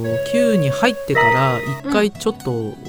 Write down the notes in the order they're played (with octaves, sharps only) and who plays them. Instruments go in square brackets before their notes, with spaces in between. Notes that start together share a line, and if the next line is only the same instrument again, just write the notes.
[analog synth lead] C#5
[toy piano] A#4 E5 A#5 [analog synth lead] D#6 [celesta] A#6 B6 F#7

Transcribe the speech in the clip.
9に入ってから1回ちょっと